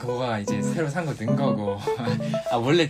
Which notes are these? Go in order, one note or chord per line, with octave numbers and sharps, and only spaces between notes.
B4
C#3 G#3 B3 B4
C#3 G#3 B3 D5
C#5
B4
A4
C#3 E3 A3 B4
D5
E5
E5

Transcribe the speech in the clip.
그거가 이제 새로 산거 넣은 거고. 아 원래